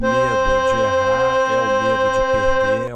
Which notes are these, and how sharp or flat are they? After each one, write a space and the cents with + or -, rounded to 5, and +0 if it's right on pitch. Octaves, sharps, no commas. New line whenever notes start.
C4 +20 C5 +0